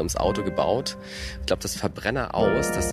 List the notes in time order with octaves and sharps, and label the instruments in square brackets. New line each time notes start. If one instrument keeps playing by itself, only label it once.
[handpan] G3 C5
F3 G#3 B3 A#4 D5 D#5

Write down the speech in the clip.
ums Auto gebaut. Ich glaube, das Verbrenner aus, das